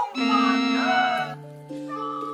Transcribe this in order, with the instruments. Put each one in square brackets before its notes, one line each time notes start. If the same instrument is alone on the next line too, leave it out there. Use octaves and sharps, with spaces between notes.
[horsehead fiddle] A3 [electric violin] A#3 E6 [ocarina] C4
[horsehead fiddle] E5 F#5